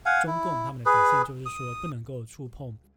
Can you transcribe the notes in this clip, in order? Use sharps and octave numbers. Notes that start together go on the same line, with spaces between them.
F5 F#5 G#5
E4
G#4 B4
D#6